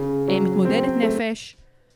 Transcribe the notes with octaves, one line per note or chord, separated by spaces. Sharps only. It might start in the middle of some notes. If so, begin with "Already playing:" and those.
Already playing: C#3
F#3
C4
A3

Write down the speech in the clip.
אה, מתמודדת נפש.